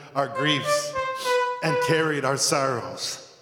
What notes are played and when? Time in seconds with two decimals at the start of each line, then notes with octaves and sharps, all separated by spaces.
0.35 C5
0.65 D5
0.95 C5
1.24 B4
1.68 B4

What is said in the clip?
our griefs and carried our sorrows.